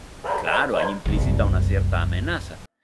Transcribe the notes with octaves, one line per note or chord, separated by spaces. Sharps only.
F#1 C2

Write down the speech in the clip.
claro, hay implícita una cierta amenaza,